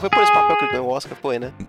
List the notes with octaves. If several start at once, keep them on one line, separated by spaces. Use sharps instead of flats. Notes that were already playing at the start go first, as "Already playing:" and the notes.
G#4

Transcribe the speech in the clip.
Foi por esse papel que ele ganhou o Oscar, foi, né?